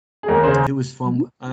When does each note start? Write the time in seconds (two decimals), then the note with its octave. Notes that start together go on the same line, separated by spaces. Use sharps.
0.23 G#4
0.28 D#2 A#4
0.43 C#3 G#4 C5